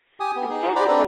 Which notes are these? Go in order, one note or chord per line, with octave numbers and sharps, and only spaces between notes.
G4 G#5 D#6
B3
D#4 G#4
C5 D5 F#5 A#5 B5 D6
C4 D4 G4 A4 B4 D5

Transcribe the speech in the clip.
and physical